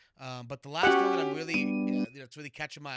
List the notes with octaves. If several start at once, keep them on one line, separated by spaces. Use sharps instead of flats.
C#4 F#4 G4 F#5
G3 B3 D4 D#7